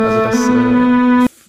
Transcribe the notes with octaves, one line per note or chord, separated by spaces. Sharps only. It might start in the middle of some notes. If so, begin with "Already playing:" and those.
Already playing: A3
B3